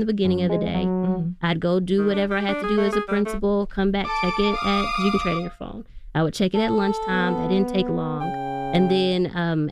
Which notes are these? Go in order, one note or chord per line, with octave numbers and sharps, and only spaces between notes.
F#2
G#3
F#3
D#3
D4
G4
D4
G#4
A3
G#4
G3
A3
A4 D6 D7
F5 D#6
A4
B3
C#3 G5